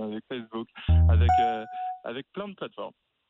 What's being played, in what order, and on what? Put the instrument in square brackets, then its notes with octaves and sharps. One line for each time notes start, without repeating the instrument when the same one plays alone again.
[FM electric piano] E2
F#5